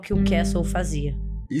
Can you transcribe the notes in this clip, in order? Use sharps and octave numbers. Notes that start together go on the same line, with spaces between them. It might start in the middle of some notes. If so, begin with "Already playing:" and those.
G#1 G3